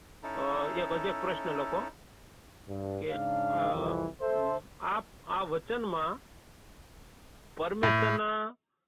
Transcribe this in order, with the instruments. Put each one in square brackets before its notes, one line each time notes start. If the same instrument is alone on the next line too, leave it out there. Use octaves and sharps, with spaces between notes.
[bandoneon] C#4 D#4 E4 A4
[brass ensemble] G2
G#2 C#3 D4 F5
C2 F2 E3
A4 C5 E5
[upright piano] A2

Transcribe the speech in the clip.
અ, એક અજક પ્રશ્ન લખો. કે આ આ વચનમાં પરમેશ્વરના